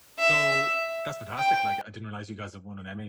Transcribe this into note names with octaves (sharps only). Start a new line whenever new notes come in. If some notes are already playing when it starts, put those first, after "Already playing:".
E5
G5